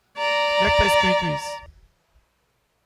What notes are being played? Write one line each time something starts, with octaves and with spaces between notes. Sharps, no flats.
D5 A#5